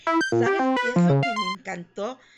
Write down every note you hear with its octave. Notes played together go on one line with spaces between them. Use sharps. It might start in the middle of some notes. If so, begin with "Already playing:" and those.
E4
G6
A#2
G4
C4
B4
F3
C#3
F5
C6